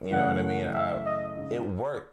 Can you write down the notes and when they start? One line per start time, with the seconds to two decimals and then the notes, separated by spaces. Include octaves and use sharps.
0.11 F#2 C#3 E3 A3 F#5
0.73 E5
1.05 D#5
1.37 C#3 G#3 D#4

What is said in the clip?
You know what I mean? I, it work.